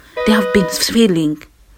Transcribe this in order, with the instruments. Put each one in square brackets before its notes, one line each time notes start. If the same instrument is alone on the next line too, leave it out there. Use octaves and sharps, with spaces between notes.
[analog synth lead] B4 [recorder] D#5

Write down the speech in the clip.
they have been feeling